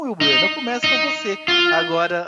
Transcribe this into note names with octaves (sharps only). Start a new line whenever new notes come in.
D#4
D#4
F4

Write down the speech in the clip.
Will Bueno, eu começo com você agora